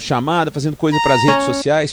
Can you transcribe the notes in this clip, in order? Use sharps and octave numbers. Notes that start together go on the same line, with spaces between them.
A#5
C#4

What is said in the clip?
chamada, fazendo coisa para as redes sociais,